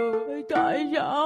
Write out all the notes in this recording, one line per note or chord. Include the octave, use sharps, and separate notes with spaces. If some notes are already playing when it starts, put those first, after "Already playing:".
Already playing: F5
A4
E4 F#5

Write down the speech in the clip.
大侠，